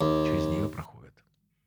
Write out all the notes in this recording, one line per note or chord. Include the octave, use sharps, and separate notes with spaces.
D#2